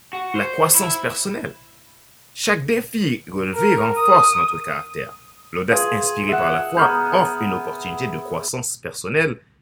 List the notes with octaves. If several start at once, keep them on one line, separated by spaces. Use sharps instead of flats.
F#4
C5
E4
A#4
D#6
F4 G#4 B4 F5 G#5
E5 F#5
B3 G#4 A#5 F6 G6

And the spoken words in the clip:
la croissance personnelle. Chaque défi relevé renforce notre caractère. L'audace inspirée par la foi offre une opportunité de croissance personnelle